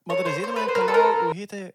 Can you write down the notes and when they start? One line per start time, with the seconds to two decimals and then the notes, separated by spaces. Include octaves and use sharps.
0.10 C#5
0.26 C5
0.44 C5
0.56 B4
0.68 C5
0.75 A#4
0.81 B4
0.88 A4
0.94 A#4